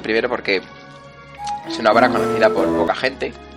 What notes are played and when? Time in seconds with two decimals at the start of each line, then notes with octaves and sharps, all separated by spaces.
1.38 G#5
1.65 E4
1.91 A#2 C4
2.14 A4
2.57 E2 D5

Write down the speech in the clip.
Primero porque es una obra conocida por poca gente,